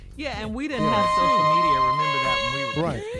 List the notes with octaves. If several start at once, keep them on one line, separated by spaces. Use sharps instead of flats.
D#5 C6
C#5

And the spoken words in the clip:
Yeah, and we didn't Yeah. have social media. Remember that when we were Right.